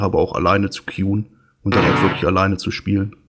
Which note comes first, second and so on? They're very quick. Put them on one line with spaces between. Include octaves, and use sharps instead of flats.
B2 F#2 D3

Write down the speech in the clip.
habe, auch alleine zu queuen und dann auch wirklich alleine zu spielen.